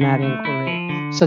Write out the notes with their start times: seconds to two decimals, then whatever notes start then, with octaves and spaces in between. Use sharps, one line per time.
0.01 D3
0.23 A3
0.45 E4
0.67 F3
0.89 D3